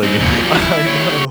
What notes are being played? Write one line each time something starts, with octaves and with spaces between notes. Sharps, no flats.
C4 D#4
F2 A#2
F3 G3
E4
G3 C#5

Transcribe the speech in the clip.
again. I know.